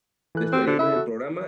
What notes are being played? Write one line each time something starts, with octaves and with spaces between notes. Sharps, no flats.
E3 A4 F#6
C4 F#4 G4 C5
D3
C#3 E4 E5 B5
F#4 A4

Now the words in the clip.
despedirme del programa.